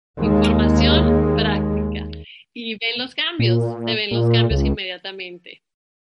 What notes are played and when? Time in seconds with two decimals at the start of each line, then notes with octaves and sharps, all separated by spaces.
0.18 D#2 G#3
3.39 A#2
4.11 A#2
4.51 C#2